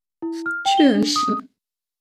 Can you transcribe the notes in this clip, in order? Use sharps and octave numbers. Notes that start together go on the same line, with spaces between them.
E4
F6
G5
G7
D4
D#6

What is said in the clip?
确实，